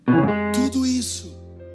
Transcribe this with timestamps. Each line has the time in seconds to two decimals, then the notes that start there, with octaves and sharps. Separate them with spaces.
0.08 B2
0.13 E3
0.18 C#3
0.23 G#2
0.28 G#3